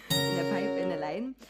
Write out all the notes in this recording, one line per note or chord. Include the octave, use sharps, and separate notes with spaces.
C#3 F#3 A#4 A#5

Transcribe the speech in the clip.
in der Pipe in der Line.